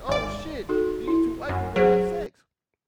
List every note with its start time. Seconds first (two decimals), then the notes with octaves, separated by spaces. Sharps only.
0.08 G#1 D5
0.69 D#4 F#4 A4
1.07 E4
1.49 F#2
1.76 F#3 G#4 C5